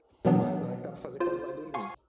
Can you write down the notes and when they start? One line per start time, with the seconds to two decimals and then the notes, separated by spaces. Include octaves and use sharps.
0.25 B2 D#3 E3 F#3 B3 D4
1.20 F4 C5
1.74 F5 G#5 C6 C#6